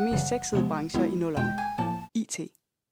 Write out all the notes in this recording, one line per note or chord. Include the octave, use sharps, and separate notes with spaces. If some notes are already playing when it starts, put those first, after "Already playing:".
Already playing: F#5
G1 F#2 C#3 E3 G3
E2 C3 F3 G#3 B3
D#2 D#3 G#3 B3 E4
E2 B2 G#3 G5
G#5
A2 F3 A#3 A5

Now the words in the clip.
mest sexede brancher i nullerne. IT.